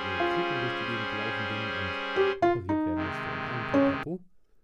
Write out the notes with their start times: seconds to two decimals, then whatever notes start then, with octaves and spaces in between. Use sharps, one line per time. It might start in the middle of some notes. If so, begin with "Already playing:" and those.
Already playing: G3 C#4 G#4 C5
0.20 F4
2.16 G4
2.42 F4
2.69 D#4
2.95 C3 D#3 G#3
3.74 C#4